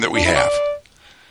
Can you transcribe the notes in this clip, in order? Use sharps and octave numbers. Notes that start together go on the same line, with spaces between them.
D4
E4
D5